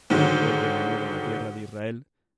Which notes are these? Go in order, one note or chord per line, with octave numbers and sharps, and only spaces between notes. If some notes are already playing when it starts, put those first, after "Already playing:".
G#2 D3 D#3 F#3